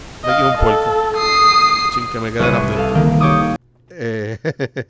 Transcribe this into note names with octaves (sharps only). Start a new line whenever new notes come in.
D#5 F5
A4
D#6 C7
C2 B4 C#5 D#7
A4 F5
D#3 A#3
G4 C#5 D6 D#6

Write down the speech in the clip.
Ricky es un puerco, sin que me queden al dentro. Eh,